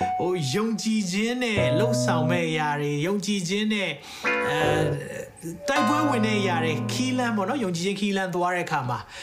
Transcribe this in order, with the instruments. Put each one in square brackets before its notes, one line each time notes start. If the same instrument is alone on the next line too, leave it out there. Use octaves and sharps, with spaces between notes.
[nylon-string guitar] F#5
B2
[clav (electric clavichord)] A3 C#4 F4 [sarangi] B4
[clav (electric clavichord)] G#1 D2
[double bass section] A#2 G#3 B3 [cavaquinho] C5 D#5 F#5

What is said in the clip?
ဟိုယုံကြည်ခြင်းနဲ့လှုပ်ဆောင်မဲ့အရာတွေယုံကြည်ခြင်းနဲ့အဲတိုက်ပွဲဝင်တဲ့အရာတွေခီးလန်းပေါ့နော်ယုံကြည်ခြင်းခီးလန်းသွားတဲ့အခါမှာ